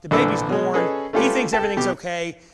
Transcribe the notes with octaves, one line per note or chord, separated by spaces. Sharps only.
A#1 D3 E3 A4 E6
B2 G#3
C#4 G#4 A4 B4 D#5
A3 C#4 F4 G4 A4 B4
A4 G5 A5
B2 G4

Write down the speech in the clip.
The baby's born. He thinks everything's okay.